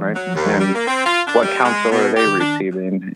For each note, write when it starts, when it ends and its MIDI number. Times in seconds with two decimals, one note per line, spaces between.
0.15 0.34 54
0.35 0.59 39
0.60 0.73 55
0.75 0.86 58
0.87 1.03 60
1.05 1.22 65
1.27 1.41 62
1.43 1.64 55
1.64 1.88 56
1.92 2.11 47
2.17 2.39 67
2.40 2.56 62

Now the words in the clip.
right? Mm-hmm. And what counsel are they receiving,